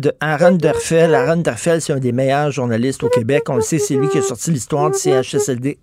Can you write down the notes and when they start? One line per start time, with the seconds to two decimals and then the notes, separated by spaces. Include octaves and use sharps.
0.40 C5
0.62 A4
0.70 A#4
1.00 B4
1.10 A#4
1.20 B4
3.02 A#4
3.10 B4
3.33 A#4
3.55 A4
3.77 G#4
3.92 G#4
4.00 G4
4.78 F#4
4.89 G4
5.04 F#4
5.12 G4
5.34 G#4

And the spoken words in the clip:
de Aaron Derfel. Aaron Derfel, c'est un des meilleurs journalistes au Québec. On le sait, c'est lui qui a sorti l'histoire du CHSLD